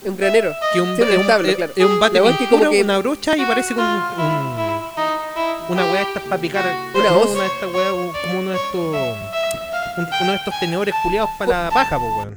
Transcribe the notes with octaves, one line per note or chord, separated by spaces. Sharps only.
E5
D#5
D5
G#4
G4
F#4
F4
E4
E4
D#4
E4
G4
F#4
C5
C#5
C#5
D5
C#5
E5
E5
F5
G5
G#5
A5
A5